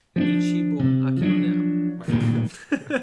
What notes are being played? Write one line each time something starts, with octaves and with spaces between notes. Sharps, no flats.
F3 C4 D4
C3
F3 F#3 B3 D4
D1 G2 A#2 D#3